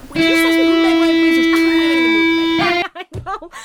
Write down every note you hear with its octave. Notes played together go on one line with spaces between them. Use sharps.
E4
F4